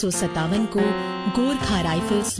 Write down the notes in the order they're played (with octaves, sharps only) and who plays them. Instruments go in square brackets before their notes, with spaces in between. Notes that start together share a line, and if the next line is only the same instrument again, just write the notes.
[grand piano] F3 [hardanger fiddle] A#3
[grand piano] F#3 [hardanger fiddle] C4
[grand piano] A3
A#3